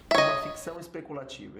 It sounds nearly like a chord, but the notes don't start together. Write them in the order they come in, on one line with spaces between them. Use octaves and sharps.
E5 C#5 D#5